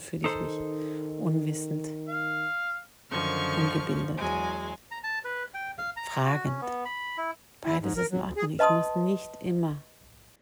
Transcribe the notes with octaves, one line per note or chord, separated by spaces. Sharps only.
D#3 D#4 A4 C5
F5
F#2 D3 D#3 F3 C#6 F6
E2 F#3 G#3 G#5
A#5
A5
B4
G5
F5
A#5
F#4
C#4
B3
B5
E4
E4
G#2
A#4
F#3
D2
G#4
B4 D#5 A5 C6 D#6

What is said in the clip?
fühle ich mich unwissend, ungebildet, fragend. Beides ist in Ordnung. Ich muss nicht immer